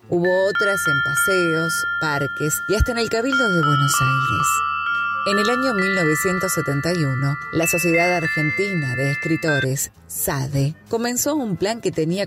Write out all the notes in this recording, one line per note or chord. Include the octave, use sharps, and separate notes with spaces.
A6
F6
F6
F6
F6
E6
D6
D6
F6
A6
B6
E7
C7
A6
G6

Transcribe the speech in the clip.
Hubo otras en paseos, parques y hasta en el Cabildo de Buenos Aires. En el año 1971, la Sociedad Argentina de Escritores, SADE, comenzó un plan que tenía